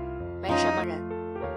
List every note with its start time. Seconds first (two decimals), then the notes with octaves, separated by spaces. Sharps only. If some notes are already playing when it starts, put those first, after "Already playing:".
0.49 C#4 D#4 F4